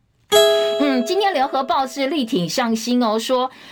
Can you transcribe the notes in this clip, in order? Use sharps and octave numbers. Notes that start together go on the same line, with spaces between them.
G#4 E5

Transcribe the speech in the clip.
嗯，今天联合报是力挺向心哦，说。